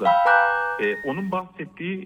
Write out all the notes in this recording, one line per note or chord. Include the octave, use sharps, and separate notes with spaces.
F5 G5 B5 E6
B4 G#5 A#5 D6 F#6 G6
A#6